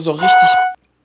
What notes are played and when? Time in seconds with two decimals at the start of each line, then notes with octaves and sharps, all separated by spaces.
0.21 F#5